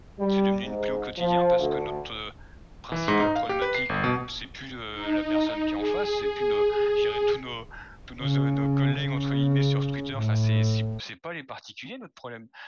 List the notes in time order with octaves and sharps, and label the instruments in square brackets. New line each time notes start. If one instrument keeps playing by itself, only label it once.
[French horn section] G3
G#2
F3
D2
[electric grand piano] E3
G#2
D#4
F5
G4
B4
C7
G1
B2
[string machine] D#4
G#4
[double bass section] C#3
C#3
A2